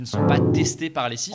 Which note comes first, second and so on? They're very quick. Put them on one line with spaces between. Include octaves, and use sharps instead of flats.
G#2 D3 F2 B2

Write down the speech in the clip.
ne sont pas testés par les sites.